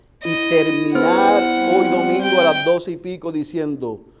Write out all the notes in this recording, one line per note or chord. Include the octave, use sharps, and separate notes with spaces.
E4 D#5
B3 C#4 G#4 B4 C5 F#5 F6
G3 C4
G5